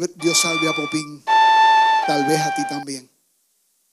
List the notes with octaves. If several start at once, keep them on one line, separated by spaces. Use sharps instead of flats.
D6
A5
G5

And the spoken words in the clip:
Dios salve a Popín, tal vez a ti también.